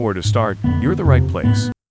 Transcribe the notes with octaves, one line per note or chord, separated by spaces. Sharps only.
G#2
F2 D3 B3
F2 C3
G#2 B3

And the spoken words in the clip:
where to start, you're the right place.